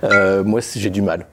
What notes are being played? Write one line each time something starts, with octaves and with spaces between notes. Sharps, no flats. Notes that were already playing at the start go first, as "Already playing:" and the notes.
F6 B6 C#7